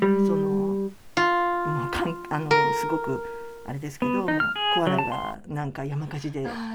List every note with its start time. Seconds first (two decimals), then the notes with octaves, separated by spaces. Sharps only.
0.02 G3
1.17 F4
2.51 A#4
4.02 B3
4.28 D#4
4.40 F6
4.56 G#4
4.87 F#3
4.99 A5
5.12 C6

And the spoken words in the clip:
そのもうかんあのすごくあれですけどもうコアラがなんか山火事で